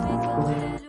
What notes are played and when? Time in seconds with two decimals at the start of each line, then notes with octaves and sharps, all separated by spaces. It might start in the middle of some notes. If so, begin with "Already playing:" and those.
Already playing: A#1 G3 A#3
0.09 A#2
0.37 D3